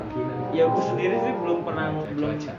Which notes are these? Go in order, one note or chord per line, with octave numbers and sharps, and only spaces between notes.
D#4
G#2
G3
C4
G#3
A#2
G3
A#3
F3
G#3
G2
G#2
D#3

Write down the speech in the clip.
kemungkinan. ya gue sendiri sih belum pernah Baca belum cuaca.